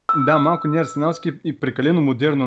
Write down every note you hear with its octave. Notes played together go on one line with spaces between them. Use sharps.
E6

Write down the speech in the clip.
Да, малко не арсеналски и прекалено модерно.